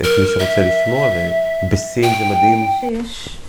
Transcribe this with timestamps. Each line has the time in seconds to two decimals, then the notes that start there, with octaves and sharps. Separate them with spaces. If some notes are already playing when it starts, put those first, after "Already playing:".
0.04 A#4
0.40 E5
2.03 G5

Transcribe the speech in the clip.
את מי שרוצה לשמור על זה. בסין זה מדהים. שיש